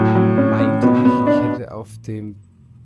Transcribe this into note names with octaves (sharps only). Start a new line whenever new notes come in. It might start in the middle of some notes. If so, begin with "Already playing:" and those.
Already playing: A2 F#3
F#3
C#4
C#4
B2 B3
B3
D4